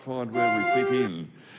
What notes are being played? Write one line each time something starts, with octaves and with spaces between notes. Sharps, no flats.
F4 F5
G4